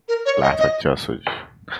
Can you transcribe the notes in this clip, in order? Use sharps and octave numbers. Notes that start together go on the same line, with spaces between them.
A#4
C#5
D#5
D#5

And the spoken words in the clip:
láthatja azt, hogy